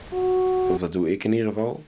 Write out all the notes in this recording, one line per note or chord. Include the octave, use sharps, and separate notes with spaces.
F#4